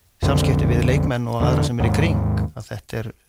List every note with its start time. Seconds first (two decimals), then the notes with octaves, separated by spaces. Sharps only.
0.23 B1 F2 D3
1.40 E2 D3
1.80 D#2 G#2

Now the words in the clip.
samskipti við leikmenn og aðra sem er í kring að þetta er,